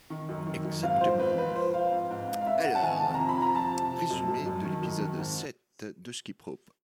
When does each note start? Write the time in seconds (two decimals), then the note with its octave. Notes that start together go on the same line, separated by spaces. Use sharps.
0.10 D#3
0.29 F#2
0.47 D#3
0.65 F#2
0.83 G#2 F5
1.01 F3 C5
1.19 G#2 B4
1.37 F3 B4
1.56 F3 C5
1.73 F3 F5
1.92 G#2
2.10 G#2
2.28 G#2
2.41 F5
2.46 G#2 E5
2.64 G#2 F#5
2.75 A5
2.82 D#3 G#5
3.00 C3 A5
3.14 F2 A#5
3.29 B5
3.37 F2 A#5
3.55 F3 A5
3.73 C3
3.91 C3
4.10 F#2
4.28 F#2
4.46 F#2
4.65 D#3
4.82 F#2
5.00 D#3
5.19 G#2